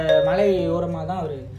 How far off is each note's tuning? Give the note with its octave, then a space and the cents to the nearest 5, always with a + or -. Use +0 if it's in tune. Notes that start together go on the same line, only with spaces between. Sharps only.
C#5 +5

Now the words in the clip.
மலை ஓரமாக தான் அவர்